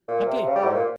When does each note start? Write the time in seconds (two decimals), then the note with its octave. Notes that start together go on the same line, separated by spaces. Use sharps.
0.08 A#2
0.27 C3
0.46 C#3
0.55 G3
0.65 G#2
0.74 A#2